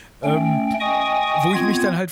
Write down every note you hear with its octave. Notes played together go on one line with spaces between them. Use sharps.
A3 C#4 G5
D#5 G5 G#5 C#6 D#6
B3 C4 F4 G#6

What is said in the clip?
Ähm, wo ich mich dann halt